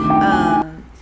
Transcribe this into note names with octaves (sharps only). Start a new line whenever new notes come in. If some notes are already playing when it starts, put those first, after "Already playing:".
Already playing: D2 C3 D#3 D6
G5
G#5